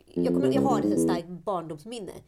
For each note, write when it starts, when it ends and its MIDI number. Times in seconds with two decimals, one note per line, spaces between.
0.16 0.25 41
0.28 0.40 41
0.42 0.49 48
0.54 0.66 37
0.69 0.82 38
0.83 0.92 44
0.96 1.13 40